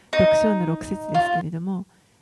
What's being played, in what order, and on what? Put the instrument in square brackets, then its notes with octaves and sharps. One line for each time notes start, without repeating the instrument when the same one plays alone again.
[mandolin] D#4
F4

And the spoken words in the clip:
6章の6節ですけれども、